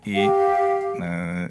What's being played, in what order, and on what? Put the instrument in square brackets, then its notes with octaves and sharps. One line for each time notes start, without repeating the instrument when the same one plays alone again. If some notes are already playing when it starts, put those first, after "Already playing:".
[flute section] G4 F5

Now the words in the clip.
I y,